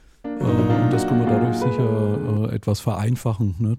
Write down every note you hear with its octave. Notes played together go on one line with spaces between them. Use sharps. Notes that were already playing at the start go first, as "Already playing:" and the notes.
A#3 D4
F#3
D#4
F#3 D#4
D4 F4
A#2
A#3 D#4 F#4
A#2
A#2 F4 G#4
A#2
G#3 G#4 B4
G#3
G#3
D3